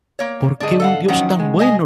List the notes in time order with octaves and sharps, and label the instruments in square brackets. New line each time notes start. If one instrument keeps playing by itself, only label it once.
[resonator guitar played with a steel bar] A#3 C#5
[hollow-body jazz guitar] G#2 D3 D#5 [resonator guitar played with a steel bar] D4 G#4
[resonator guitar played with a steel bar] A4 F5 F#5
[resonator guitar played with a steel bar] D#3 F#5 [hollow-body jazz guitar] F3 F#3 C#4
[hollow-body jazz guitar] C2 G#3
[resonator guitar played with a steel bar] G#4 D#5 G#5